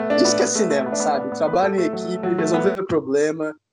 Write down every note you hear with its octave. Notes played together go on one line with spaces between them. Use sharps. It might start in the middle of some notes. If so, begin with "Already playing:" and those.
Already playing: A3 B3
D4
B3
B3
A3
A3
B3
D4
B3
D4
B3
B3
B4
A4
A3
F#3
F#3
A3
B3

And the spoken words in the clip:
isso que é cinema, sabe? Trabalho em equipe, resolver problema